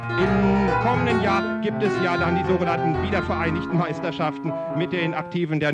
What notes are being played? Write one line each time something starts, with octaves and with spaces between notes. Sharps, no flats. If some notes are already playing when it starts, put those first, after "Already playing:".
Already playing: A#2
F4
C2
G#4
G3 A#4
A#4
A#2 B4
A4
F2 G#4
F#4
A3
F4
A3
C3
F#4
C3 F4
F4
F2
G4
F3 F#4
G4
C3
G4
F1 F#4
F4
F1
F4
C#3
E3
C#3
C#3
E3 E4
C#3
F3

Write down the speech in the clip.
Im kommenden Jahr gibt es ja dann die sogenannten wiedervereinigten Meisterschaften mit den Aktiven der